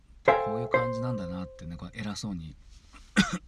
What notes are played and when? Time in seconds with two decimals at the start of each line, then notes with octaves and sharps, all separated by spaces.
0.28 A4 C5 E5 F5 G5 G#5
0.74 C5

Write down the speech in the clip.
てこういう感じなんだなってねこう偉そうに